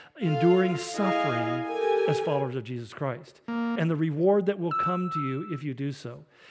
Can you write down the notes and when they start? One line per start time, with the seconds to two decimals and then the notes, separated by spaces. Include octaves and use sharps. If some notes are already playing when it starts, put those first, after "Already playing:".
0.24 F4 A4 F5
0.94 E4 G#4 D#5 F5 G#5
1.66 G4 A4 A#4 G#5
3.48 A#3
4.71 E6